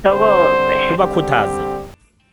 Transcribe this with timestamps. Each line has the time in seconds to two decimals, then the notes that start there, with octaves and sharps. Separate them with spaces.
0.10 D3 G3 C4 C5
0.97 D3 G3 C4 G4